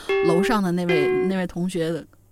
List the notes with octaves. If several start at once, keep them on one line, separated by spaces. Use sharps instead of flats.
G4
F#4